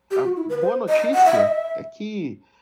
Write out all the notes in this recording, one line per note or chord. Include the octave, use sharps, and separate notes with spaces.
G4
F#4
E4
B4
C5
D#5
F#5
E5
D#5
E5